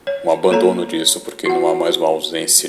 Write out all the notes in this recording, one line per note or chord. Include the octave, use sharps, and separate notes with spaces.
C#5
A#3 A4 C#5 A#5
F#4 F#5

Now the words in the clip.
um abandono disso porque não há mais uma ausência